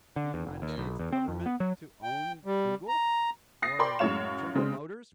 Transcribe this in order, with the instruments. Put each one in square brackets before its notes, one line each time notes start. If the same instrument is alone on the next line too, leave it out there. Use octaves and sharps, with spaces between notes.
[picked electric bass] D3
E2
F1
D#2
B1
E2
C4
F2
B3
F#3
[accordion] G5
G3
A#5
[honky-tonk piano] D#6 A6 A#6 C7
A#4 D5 G5 B5 C6 D6
F#2 A2 G#3 C#5 F5 E7
C#3 G#3 C4 D4